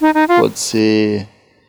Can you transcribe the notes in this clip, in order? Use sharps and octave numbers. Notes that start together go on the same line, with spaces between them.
D#4
D#4
F4